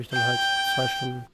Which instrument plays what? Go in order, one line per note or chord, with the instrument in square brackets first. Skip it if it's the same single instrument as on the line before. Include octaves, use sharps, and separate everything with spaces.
[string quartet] G5 [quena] G6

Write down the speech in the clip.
ich dann halt zwei Stunden